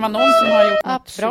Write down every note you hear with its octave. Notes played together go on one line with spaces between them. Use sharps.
E5
D#5